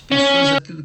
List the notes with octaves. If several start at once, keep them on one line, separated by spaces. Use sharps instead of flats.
C#4